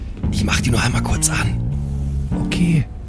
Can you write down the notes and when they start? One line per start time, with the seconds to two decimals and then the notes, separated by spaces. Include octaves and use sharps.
0.23 D#2 G#2 G3
0.93 A#1 A#3
1.15 D#3
1.44 A#1
1.72 C#2
2.31 F1 F#3 A3 D4